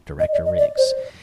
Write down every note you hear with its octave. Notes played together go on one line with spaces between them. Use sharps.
D#5
D5
D#5
D5
C5